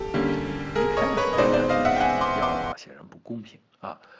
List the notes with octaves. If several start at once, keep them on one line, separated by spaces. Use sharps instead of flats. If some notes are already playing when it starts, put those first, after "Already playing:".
Already playing: G4 A4
D3 G3 A#3 C#4
G#4 A#4
C#5 D#5
B4 C#5
D#5
B2 G#3 C4 D#4 C5 D5
C5 D5
D#5 F5
E5 F#5
G5
F#5 G#5
C6 D6
C6 D6